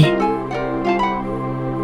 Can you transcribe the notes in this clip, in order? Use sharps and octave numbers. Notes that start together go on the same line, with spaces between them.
F4 A#4 D#5
A4 G#5
A#4 D5 F#5
F4 F5 A5
F#5 B5